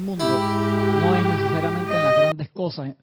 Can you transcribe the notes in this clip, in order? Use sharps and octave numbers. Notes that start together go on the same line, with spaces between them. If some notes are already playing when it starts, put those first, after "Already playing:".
G#2 G#3 E4 G4
D#5